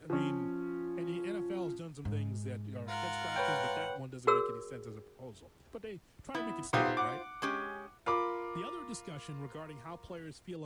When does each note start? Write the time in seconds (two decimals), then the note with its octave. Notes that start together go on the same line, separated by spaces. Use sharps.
0.10 F3 C#4
2.05 G#2
2.88 F4 A#4 F#5
3.36 B4 C#5 G5
4.27 F#4 G#4 A#4 C#5 E6
6.35 B3 E4
6.73 B1 F4 G4 C5 F5 D#6
6.97 F#5 D6
7.42 G#3 C#4 G4
8.06 F4 A#4 B5 D6